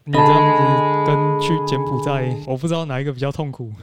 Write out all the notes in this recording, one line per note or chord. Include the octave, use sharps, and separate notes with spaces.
D3 G#4 D#5 A5 B5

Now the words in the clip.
你这样子跟去柬埔寨，我不知道哪一个比较痛苦。